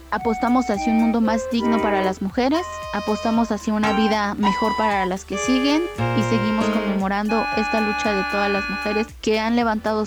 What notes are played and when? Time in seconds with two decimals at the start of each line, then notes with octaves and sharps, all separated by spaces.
0.15 F#5
0.74 D#4 G5
1.21 C5
1.58 D#4 G4 A#4 B5
2.54 D#5 C6 A#6
3.83 A#3 C#4 A4 G5 C6 D7 F7
4.43 B5
5.32 G#4 D5
5.98 A#2 A#4 C5
6.60 G#3 A3 D#4
7.29 D4 G#5